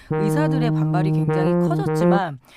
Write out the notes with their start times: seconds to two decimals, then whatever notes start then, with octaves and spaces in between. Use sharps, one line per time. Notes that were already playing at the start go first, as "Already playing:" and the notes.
0.11 D#3
1.28 D#3
1.47 F3
1.67 D#3
1.86 D#3
2.01 F3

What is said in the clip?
의사들의 반발이 굉장히 커졌지만